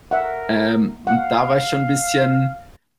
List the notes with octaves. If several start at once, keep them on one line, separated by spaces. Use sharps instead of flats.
A#4 E5 F#5
F5 F#5